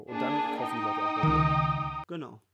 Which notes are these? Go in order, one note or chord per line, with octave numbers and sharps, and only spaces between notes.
A#3 D4 G#4
D#4 G5 D#6
C#2 D#3